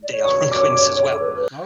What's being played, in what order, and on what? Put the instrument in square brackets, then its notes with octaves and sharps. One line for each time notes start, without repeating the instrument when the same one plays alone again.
[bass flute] D5
C#5
[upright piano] C#6
D6
[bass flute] A4
B4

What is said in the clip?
D.R. and Quinch as well. All